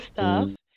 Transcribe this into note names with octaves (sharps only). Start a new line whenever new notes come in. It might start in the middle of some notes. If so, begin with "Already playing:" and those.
G2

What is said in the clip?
stuff.